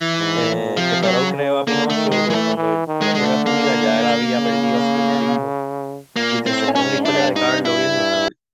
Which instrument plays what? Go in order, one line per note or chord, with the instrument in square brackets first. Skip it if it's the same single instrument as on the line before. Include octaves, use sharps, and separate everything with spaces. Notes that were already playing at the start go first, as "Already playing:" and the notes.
Already playing: [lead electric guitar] E3
[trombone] G#2
A#2
[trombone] C3 [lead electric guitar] F3
[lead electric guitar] G3
F#3
[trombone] C#3
[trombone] D3 [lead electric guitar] A#3
[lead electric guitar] A3
[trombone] D#3
[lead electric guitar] G#3
[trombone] E3 [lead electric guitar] G#3
[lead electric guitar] A3
[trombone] E3
D#3
[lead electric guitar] G#3
[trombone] D3 [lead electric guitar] G#3
[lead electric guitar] A3
A#3
[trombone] C#3
[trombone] A#2 [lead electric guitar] A#3
[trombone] A2 [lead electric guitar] C4
[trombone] G#2 [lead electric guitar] C#4
[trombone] G2 [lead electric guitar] D4
[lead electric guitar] D#4
E4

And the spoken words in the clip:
eh, Geppetto creó a Pinocho, porque cuando Pinocho llega a su vida ya él había perdido a su primer hijo. Y te enseñan Pero la historia de fíjate, Carlos y eso está cool.